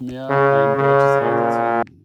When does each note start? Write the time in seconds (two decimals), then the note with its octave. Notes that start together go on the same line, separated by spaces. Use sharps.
0.30 C#3
0.76 C#3
1.21 A#2